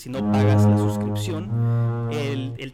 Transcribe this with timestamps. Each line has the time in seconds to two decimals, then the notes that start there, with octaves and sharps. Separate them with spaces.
0.17 G#2
1.47 A#2